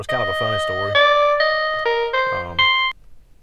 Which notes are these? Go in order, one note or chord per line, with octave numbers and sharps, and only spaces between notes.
D#5
D5
D#5
A#4
C5
C6